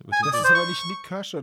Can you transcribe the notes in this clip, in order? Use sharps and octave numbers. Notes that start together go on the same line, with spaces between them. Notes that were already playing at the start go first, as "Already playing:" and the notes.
G#5
D#6
D5
C5
C#6